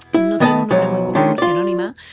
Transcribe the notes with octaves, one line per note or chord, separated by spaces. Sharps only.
E4
D#3 B3 D#5 G#5 A5
B1 F3 F#3
D#3 G#3 C#4 D4 F4
F4 D5